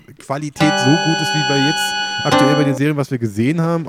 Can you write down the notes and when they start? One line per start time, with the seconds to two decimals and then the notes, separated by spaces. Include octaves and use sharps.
0.60 G3 G#5 F#6
2.32 C4 D4